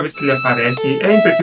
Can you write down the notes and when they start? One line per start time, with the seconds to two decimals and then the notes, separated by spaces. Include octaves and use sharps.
0.18 E6
0.80 A4
1.08 E5